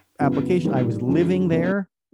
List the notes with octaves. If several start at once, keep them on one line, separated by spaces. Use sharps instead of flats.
F#2 C#3 F#3 B3 E4
G#2 E3 G3 A#3
F#2 D3 F3 G#3
C3 F3 A#3 D4